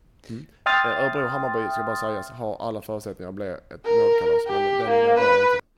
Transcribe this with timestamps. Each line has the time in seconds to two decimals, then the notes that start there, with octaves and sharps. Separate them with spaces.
0.66 E5 G5 C6 D#6 F6 A6
3.85 A#4
4.48 G4
4.89 A#3
5.19 B4